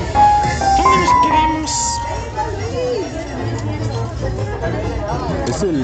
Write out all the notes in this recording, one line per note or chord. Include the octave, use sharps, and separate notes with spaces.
G#5
G5
C6
B5
A#5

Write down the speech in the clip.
¿Dónde nos quedamos? Es el...